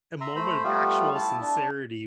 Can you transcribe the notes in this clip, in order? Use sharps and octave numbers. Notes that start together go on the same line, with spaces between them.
E5 A#5 C6
A3 C5 B5
G3 A3 B3 F4
E4 A5
D4